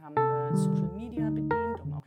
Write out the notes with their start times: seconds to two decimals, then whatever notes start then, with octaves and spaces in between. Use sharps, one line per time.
0.17 C3 A4
0.50 D#3 G3
0.84 D2
1.17 D3 A3 D#4
1.51 F2 A#4
1.85 D3